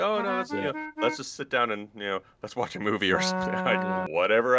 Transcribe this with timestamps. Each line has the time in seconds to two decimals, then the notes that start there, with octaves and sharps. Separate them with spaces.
0.15 A#3
0.25 B3
0.49 D4
0.72 D#4
0.96 D#4
3.09 F#3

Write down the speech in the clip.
oh no, let's you know, let's just sit down and you know, let's watch a movie or something. Like Yeah. whatever